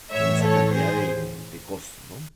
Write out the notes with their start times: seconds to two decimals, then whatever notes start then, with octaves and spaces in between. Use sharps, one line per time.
0.13 A2 E3 C#5 E5
0.44 A4 C#5
0.75 G#4 C5